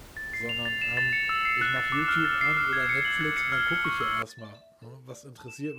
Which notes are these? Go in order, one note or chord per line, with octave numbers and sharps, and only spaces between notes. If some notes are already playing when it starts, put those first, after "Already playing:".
A6
C7
F7
A6
E7
A6
C#7
E6
C7
F#6
A6
D6
F6
A6
C7
F6
G#6
C#7
F#7
G#6
C#7
F6
G#6
C#6
E6